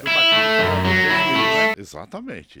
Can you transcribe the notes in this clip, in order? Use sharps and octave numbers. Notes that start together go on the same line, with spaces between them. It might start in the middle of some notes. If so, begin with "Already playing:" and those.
E4
A3
F#2
F#3
E4
A3